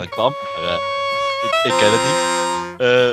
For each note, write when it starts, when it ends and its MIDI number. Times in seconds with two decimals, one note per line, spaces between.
0.13 1.52 73
1.53 1.67 76
1.70 2.72 53
1.70 2.67 60
1.70 2.72 82